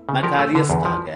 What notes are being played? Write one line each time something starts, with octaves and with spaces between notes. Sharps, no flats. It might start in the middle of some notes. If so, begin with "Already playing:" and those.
C#3
F3 G4 A#4
A3
D3
E2
F3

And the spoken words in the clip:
मैकारियस कहा गया